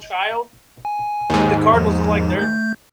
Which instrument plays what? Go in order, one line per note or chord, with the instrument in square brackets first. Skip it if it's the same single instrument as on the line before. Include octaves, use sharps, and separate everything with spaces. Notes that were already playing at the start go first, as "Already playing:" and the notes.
[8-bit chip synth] G#5
[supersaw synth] D#2 G#2
[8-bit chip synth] E2 F3
A3 G6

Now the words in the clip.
child that the Cardinals look like they're